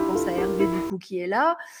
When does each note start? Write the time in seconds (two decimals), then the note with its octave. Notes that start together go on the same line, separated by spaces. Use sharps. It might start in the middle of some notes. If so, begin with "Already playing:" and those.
Already playing: D4 E4 F4 G4
0.15 F4 A4
0.38 G4 A#4
0.60 E4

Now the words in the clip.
pense à Hervé du coup qui est là.